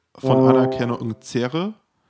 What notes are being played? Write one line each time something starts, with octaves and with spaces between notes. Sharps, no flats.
C3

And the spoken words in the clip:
von Anerkennung zehre.